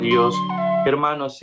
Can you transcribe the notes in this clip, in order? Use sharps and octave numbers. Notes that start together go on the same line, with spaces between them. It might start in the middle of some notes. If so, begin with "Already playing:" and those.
Already playing: D3 F#3
C6
C6
F#5
E5